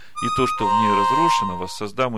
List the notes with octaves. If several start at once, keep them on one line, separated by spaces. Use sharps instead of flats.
D#6
C5 A#5